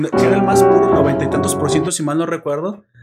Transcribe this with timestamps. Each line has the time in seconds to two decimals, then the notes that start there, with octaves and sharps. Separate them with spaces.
0.12 B1 B2 G3 C#4 F#4
0.32 G4
0.52 B1 B2 G3 C#4 G4
0.61 F#4
0.69 E4
0.78 F#4
0.91 G1 F#2 C#3 E4
1.31 G1 F#2 C#3 F#4
1.65 G4
1.70 C#3 E3 F#4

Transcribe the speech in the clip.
que era el más puro, el noventa y tantos por ciento, si mal no recuerdo,